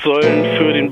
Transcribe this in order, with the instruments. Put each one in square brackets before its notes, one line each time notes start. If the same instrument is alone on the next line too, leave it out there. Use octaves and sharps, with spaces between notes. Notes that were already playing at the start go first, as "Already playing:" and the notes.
[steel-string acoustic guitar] A#2 F3 F#3 A3 G#4 B4